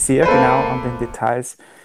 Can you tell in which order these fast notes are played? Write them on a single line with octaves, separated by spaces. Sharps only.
C5 B4 A4 A#3